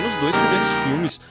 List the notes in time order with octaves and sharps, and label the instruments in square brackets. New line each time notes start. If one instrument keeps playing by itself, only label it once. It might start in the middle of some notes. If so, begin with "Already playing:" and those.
Already playing: [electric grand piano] D#2 C#3 G#3 D#4 [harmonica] G#4 B4
[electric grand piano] E2 C#3 G3 A#3 D#4 [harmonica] G4 A#4